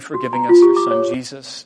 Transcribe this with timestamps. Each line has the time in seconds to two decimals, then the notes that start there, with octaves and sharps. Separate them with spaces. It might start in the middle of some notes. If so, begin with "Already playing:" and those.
0.14 F#4
0.33 A#5
0.49 F4
0.62 G4
0.76 D6
0.91 C#5